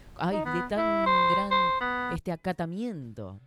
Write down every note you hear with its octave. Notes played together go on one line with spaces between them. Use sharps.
D#4
B3
E4
C5
C5
B3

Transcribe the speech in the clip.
ay, de tan gran este acatamiento.